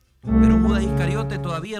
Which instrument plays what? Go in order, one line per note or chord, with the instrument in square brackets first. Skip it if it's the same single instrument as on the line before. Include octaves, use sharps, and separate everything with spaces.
[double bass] C2 A3
C#3